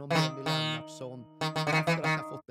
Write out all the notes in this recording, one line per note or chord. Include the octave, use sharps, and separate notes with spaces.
E3
D#3
D#3
D#3
D#3
D3
D#3
E3
D#3